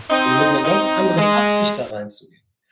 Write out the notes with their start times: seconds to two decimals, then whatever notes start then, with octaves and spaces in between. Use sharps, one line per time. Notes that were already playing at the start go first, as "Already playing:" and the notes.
0.09 C4 D#4
0.64 C4 D#4
1.18 G#3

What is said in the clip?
Also mit einer ganz anderen Absicht da reinzugehen.